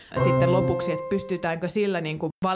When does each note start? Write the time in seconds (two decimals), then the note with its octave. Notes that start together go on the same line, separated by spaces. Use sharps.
0.16 C3 C5 C6
0.37 C3
0.58 F3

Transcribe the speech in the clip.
sitten lopuksi, että pystytäänkö sillä niin kuin